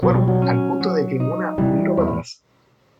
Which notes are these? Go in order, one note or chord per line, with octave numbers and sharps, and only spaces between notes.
B2 F#3
G3
F#3
C#4
F#3
D#4
E3 G3
E2